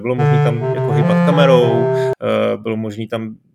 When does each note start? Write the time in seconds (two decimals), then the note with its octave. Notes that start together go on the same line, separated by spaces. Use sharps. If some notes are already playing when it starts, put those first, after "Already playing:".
0.18 D3
0.61 C3
0.75 C3
0.89 D3
1.03 F3
1.32 E3
1.60 C3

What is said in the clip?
Bylo možné tam jako hejbat kamerou, eh, bylo možné tam